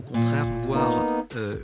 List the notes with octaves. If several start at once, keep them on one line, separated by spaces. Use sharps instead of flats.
A#2
A#3 B3 D#4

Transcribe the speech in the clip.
contraire voir euh,